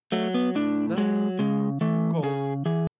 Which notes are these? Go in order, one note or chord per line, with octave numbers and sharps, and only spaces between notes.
F#3 A3
B3
A2 D4
F#3 G#3
C#3 G#3
E3 A3
C#3 G#4
E3 G#4